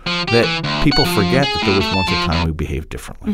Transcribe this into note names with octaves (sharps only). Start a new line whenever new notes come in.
F3
G4
E3
D2
F#5
F3
G#4
A2
A3
A5
F3
E2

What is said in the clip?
that people forget that there was once a time we behaved differently.